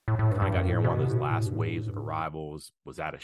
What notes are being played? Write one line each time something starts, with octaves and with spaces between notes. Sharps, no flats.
A2
A2
G2
G2
F#2
A2
B2
C3
A2
B2
A2
G2
A2
G2
A2
G2
A2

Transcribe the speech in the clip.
Kind of got here in one of those last waves of arrivals, was out of